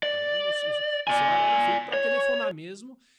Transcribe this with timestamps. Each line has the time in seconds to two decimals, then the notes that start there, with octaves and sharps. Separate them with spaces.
0.03 D5
1.08 D5 G#5
1.93 C#5